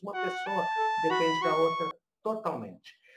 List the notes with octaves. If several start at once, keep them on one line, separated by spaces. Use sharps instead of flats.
F#4 F#5
A5
A4
F#4 B5
F#4 C#6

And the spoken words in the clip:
Uma pessoa depende da outra totalmente.